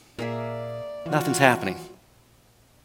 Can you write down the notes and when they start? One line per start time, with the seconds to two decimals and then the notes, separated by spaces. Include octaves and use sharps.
0.19 A#2 A#3 G#4 D5 E5
1.06 E3 F4 F#4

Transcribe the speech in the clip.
Nothing's happening.